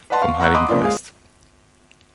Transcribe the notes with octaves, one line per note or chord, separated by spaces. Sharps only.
B4 D5 D#5 F#5 A5 C6
F5 C#6
F#5 A#5 C#6 E6 F#6
D#5 B5 C6 D6 D#6
F2 C#3 A#3 C#4 D4 F4
G#3 G#4 F5